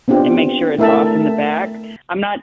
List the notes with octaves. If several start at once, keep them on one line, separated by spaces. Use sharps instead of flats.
B3 C4 D4 F4 G4
A3 E4 A#4 E5 G5 A5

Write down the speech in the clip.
and make sure it's off in the back. I'm not.